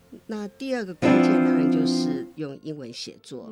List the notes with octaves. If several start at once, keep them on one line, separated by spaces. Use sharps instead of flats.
F3 B3 C4 D4 E4